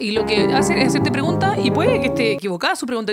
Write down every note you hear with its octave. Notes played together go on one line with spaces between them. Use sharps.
C#2 G#3
C#3 E3 G3
C#2 G3
C#3 E3
A#1
G#2 D#3
A#1
G3
G#2 D#3
G#3
D#2 C#4
C#3 E3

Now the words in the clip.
Y lo que hace es hacerte preguntas y puede que esté equivocada su pregunta.